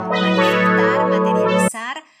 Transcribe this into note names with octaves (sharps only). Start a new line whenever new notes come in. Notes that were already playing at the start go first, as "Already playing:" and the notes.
Already playing: A2 F#3
B4 D#5
B4
A4 C#5
A4